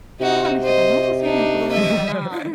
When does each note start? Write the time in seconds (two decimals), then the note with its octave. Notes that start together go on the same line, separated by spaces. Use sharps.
0.20 C3 D#4 F#4
0.63 C5 D#5
1.21 D4 D#4
1.72 D#5 E5